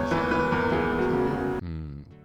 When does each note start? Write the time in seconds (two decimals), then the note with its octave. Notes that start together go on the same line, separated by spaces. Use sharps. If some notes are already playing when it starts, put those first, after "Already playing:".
Already playing: E2 C#5
0.11 E3 B4
0.31 E3 B4
0.52 E2 A#4
0.72 E3 G#4
0.92 E2
0.99 F#4
1.13 C#3
1.26 F#4
1.32 C#3